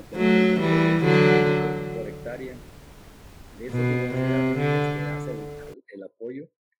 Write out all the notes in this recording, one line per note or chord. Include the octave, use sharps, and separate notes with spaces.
F#3 A3
E3 G3
D3 F#3
B2
C3
D3